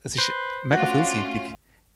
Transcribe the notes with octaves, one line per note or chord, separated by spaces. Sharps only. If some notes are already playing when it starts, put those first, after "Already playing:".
B4 C5
A3 C#4 D4 F4 F#4